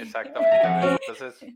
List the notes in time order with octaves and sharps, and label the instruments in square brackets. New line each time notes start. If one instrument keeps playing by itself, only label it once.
[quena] E5
[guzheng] G#5 A#5
[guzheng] F2 [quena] F#5
[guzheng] C4 C#4 [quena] F#4